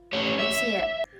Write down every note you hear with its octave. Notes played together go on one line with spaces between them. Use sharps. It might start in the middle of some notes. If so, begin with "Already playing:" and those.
A3 G4 C#5
E5